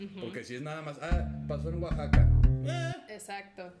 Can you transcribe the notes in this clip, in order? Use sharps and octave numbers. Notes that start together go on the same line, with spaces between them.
D2
D2
D#1
C3